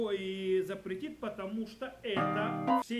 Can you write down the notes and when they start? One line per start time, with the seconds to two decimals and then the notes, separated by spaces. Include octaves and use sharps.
2.16 B2 D#3 G3 D5 F5 D#6
2.67 C4 B4 F5 A#5 B5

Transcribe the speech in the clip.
и запретит, потому что это, все